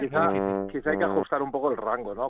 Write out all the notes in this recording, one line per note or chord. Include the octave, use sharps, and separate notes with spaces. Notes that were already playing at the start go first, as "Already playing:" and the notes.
G2
G2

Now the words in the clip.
quizá, Muy difícil. quizá hay que ajustar un poco el rango, ¿no?